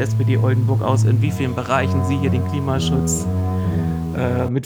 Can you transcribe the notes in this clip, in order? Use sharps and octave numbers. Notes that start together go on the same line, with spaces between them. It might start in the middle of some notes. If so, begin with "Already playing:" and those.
Already playing: A2
A2
F#2
F#2
F#2
E2
F#2
E2
F#2